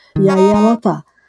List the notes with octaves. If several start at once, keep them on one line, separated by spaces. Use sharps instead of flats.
D#3
C#4
D#4
G#3 D#4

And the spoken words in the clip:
E aí ela tá